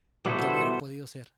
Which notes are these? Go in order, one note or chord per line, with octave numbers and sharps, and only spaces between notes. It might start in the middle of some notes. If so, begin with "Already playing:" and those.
B2 G3 B3 E4 A4 C5